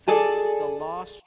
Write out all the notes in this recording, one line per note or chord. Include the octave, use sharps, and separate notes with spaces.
G#4 A4 D5 G#5 A5